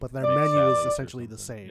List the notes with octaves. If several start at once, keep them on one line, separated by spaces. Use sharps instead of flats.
D5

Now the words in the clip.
but their menu is essentially the same.